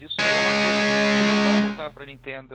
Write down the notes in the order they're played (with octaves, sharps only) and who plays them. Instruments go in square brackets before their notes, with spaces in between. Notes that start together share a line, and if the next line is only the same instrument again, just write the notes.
[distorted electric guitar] G#3 C#4